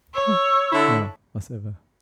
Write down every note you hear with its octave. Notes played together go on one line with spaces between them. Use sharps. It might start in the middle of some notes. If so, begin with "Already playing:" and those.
C#5 E6
D3 E4